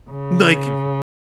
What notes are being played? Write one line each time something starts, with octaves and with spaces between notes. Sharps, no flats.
C#3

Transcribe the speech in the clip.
Like,